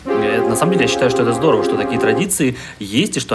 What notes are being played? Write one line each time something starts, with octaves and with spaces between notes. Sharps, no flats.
C4 C#4 F4 G4 G#4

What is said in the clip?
И, на самом деле, я считаю, что это здорово, что такие традиции есть и что